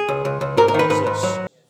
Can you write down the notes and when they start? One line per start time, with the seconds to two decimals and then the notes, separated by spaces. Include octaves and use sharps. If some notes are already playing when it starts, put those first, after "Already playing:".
Already playing: G#4
0.09 C#2
0.25 C#2
0.41 C#2
0.57 G#2 A#4
0.68 A#4
0.74 D#3 B4
0.90 G#2 B4
1.07 G#2
1.23 F#3